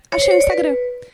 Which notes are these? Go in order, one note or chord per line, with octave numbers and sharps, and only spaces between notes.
C#5
C5
C#5
D5
B4